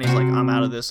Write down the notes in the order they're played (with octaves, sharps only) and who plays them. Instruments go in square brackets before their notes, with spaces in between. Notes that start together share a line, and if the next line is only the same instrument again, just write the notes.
[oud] C3 F#4